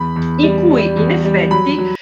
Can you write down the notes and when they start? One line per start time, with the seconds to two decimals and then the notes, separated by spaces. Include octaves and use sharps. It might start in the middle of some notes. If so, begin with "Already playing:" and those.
Already playing: E2 B5
0.16 E2
0.43 G3
0.70 G3
0.97 E2
1.24 G3
1.51 F#3 B5
1.78 F#3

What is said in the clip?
in cui in effetti